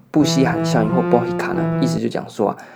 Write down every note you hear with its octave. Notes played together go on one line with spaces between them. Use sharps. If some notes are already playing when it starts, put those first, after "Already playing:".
E3
E3
F3
E3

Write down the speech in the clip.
不稀罕效应或波希卡呢，意思就讲说啊，